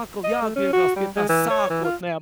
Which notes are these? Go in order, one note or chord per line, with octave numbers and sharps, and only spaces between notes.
D#5
A3
C#4
F#4
G3
G#3
E3
C#5
E3
F4